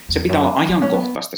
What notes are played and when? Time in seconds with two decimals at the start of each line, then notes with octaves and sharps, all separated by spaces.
0.09 E2
0.29 F#2
0.69 B3
0.82 C#4
0.94 B3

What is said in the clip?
Se pitää olla ajankohtaista